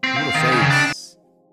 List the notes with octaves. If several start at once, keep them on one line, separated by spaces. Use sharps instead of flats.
C4
F5
D#3
C#3
D4